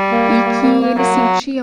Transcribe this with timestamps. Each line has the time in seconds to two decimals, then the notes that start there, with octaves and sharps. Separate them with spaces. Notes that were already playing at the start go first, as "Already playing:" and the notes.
Already playing: G3
0.11 A#3
0.28 A#3
0.46 A#3
0.62 A#3
0.80 A#3
0.96 F#3 A#3
1.13 A#3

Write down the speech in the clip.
E que ele sentia